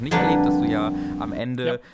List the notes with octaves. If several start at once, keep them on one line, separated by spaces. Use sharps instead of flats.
F2 D3 G3 A#3 D4 B4